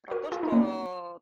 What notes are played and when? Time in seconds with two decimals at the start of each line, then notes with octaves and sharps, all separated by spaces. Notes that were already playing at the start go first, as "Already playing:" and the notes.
0.11 F#4 A#4
0.32 F4 G#4
0.43 D#4
0.52 A#3 C#4